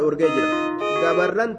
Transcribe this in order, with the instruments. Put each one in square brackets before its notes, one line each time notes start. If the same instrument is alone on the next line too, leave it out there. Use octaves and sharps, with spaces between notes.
[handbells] D#4 [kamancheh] D#5
[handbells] D#4
F4
[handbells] G#4 [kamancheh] D#5
[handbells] F#4
G#4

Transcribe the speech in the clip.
dhoorgee jira. Gabarran